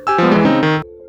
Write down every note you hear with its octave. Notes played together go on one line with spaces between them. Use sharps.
G4 G#5 E6
F3 B3
E3 G#3
C#3 C4 D#4
D#3